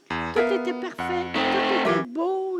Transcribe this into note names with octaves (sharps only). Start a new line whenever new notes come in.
E2
B3 A#4 E5 F5
F2 F#5
A3 C4 D#4
E3 F#3 G4 A#4 E5